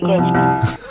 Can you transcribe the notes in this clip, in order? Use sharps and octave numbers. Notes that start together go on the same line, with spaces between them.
F3
C2
C2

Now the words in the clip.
Гафт.